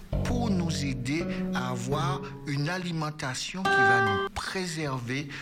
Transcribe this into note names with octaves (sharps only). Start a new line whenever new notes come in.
F#1
F#3
C#3
G4
C6